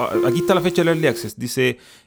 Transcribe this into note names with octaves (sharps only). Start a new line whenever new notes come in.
F4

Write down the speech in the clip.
aquí está la fecha del Early Access, dice